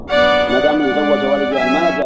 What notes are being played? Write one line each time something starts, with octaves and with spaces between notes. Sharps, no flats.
F#3 B3 D4 D5 F#5
D5 F#5
G#3 D4 D5 F#5
F#3 C#4 E5 G#5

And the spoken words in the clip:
ما دام إنه زوج وليان ما ندري